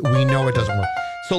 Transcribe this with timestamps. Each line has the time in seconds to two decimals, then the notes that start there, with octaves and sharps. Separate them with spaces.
0.05 D5
0.15 C#5
0.29 C5
0.42 B4
0.55 C5
0.69 F5
0.83 F#5
0.97 F5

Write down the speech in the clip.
we know it doesn't work. So